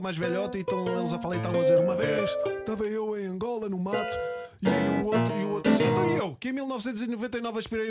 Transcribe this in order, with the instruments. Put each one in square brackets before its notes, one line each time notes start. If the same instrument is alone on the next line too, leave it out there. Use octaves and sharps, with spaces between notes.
[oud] B3
B4
A#3
A2
C4
D#2
D3
D5
G4
[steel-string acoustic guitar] B4 F5
F#2 C#3 F3 B3 E4
A#2 F3 E5
D#3
E2 G3 A3 C4 D4
G#2 B2 D#3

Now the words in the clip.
mais velhota, e estão eles a falar e estão a dizer: Uma vez estava eu em Angola, no mato, e, e o, outro, e o outro assim, então e eu, que em 1999 aspirei